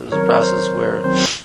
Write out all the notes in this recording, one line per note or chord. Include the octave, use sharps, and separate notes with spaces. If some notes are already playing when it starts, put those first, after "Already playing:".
D#3 F#3 C4 A#4 C#5
C5
D#3 F#3 C4 C5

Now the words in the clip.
It was a process where